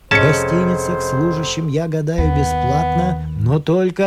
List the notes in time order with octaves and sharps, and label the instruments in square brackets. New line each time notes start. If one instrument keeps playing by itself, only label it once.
[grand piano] F1 C#7 [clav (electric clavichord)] C#4 A5 [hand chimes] G#4 D#5 [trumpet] C5
[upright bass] D#2 [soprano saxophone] B3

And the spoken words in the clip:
В гостиницах служащим я гадаю бесплатно, но только